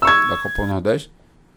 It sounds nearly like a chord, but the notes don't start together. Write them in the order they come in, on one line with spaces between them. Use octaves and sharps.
E6 C#6 G#6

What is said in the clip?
da Copa do Nordeste.